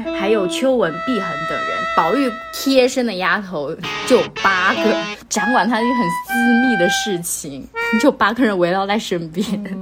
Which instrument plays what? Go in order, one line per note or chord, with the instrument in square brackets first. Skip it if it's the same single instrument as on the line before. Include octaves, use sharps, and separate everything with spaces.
[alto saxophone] E4
[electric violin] E5 A#6
[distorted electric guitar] D3 G#3
A4 C#5
[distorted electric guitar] G#3 [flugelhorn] E4
[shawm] G#5
B5
G5
A#4